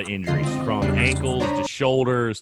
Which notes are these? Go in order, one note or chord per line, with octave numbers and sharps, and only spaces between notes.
C#2 D3 F4 D#5 C7
C4 D#5
E2 C#3 G3 D4 F#6 C7
D4 C5 C#5 A#5 B5 D#6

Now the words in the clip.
of injuries from ankles to shoulders